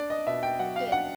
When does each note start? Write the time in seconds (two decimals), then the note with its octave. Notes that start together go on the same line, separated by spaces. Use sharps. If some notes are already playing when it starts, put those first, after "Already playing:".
Already playing: D4 D5
0.10 D#5
0.27 B2 E5
0.43 G5
0.59 F#3 F#5
0.76 F5
0.92 D4 F#5